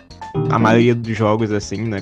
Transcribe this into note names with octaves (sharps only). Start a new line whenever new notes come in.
A5
A#2 D3 D#3 G4
F3 F#3 A#3 D4 D#4 F4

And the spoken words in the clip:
a maioria dos jogos, assim, né?